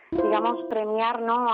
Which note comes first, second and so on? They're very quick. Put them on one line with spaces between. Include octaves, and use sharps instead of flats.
E4 F4 C5